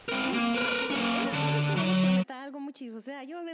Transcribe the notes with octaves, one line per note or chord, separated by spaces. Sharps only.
C4 A#4
A#3
A#4 B4
A#3 C#4
D3
F#3